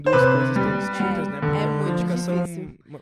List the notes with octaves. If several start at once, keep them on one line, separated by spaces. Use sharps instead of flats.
C5
C3 B4
G3
G3
D3
F3
F3